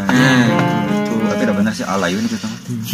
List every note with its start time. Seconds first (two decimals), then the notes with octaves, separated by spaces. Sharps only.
0.12 E3
0.42 D3 F3
0.86 G#3
1.18 G#3